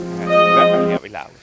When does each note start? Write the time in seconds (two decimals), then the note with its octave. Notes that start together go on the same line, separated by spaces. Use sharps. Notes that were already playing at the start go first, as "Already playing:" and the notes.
Already playing: F3 G#3 C4
0.26 D#5